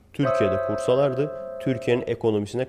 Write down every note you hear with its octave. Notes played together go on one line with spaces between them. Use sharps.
C5 C#5 E5 D#6 E6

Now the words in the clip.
Türkiye'de kursalardı Türkiye'nin ekonomisine